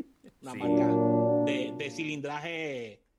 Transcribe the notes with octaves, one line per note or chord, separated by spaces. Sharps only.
A#2 F#3 A#3 D4